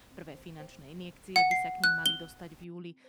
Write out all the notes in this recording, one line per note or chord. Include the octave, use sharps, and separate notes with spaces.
F#5
C7
F#6
G7